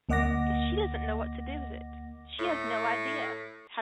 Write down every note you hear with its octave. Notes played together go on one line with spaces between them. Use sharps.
D2 A#3 D#5 F#5 D6 A#6
A2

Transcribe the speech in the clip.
And she doesn't know what to do with it. She has no idea how